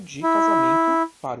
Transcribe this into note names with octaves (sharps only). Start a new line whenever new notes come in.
E4